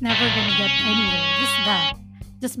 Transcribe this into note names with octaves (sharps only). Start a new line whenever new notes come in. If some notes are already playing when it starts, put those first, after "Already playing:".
A#2 A3
C#4